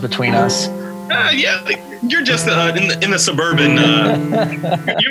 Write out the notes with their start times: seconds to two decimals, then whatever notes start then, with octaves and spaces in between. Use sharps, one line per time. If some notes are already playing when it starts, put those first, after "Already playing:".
Already playing: G3
0.28 G3
0.36 F3
2.29 E3
3.52 E3
3.60 D3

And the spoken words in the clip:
between us. Uh, yeah, you're just uh, in, the, in the suburban. Uh, you're